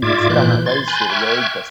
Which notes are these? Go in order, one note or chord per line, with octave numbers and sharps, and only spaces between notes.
G#2 F4 D5 E5 D6 G#6
A#2 E3 F#6 G6
C6 G#6 A6
G#5 B5 C6 F#6 G6 A6
E5 G5 C#6 F6 F#6 G#6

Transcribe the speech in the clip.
une petite parenthèse sur Lloyd parce